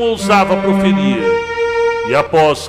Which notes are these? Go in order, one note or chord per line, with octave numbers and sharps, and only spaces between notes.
G3
A#4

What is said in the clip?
ousava proferir, e após